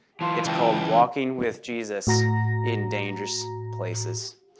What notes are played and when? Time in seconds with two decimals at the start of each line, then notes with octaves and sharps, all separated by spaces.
0.21 E3 F4 A5 C6
0.46 C#2 G5 A5
2.07 A2 F#4 A#5 A#6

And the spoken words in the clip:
It's called walking with Jesus in dangerous places.